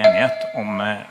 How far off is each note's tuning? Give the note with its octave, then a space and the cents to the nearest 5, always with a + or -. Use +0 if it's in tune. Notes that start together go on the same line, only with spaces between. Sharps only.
E5 -45